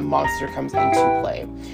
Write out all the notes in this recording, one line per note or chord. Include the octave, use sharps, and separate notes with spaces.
A#5
G4 E5 G5
E4 B4